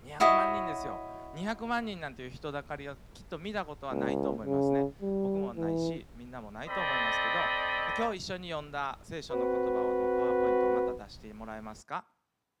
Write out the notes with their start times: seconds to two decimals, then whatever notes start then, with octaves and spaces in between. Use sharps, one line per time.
0.20 E4 F#4 C#5 D#5
3.90 C#2
4.43 C#3
5.02 G3
5.56 E3
6.68 C4 A4 D5 D#5 B5
9.33 C4 F#4 B4